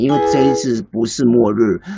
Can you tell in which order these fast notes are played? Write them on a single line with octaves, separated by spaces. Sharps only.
G#5 E4 G#4 B4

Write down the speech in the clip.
因为这一次不是末日，